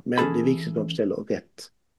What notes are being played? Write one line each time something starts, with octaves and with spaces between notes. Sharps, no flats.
E3 C#4 G#4 A4 B5